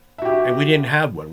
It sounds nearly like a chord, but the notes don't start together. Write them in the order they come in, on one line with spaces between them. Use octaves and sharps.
E5 F#4 G4